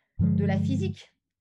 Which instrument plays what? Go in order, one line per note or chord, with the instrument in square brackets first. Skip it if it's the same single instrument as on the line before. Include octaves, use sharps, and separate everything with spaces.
[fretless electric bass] G2 D3 F3 G#3